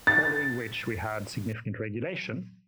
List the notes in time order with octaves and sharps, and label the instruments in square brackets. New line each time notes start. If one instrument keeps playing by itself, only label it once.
[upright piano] A6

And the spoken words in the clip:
following which we had significant regulation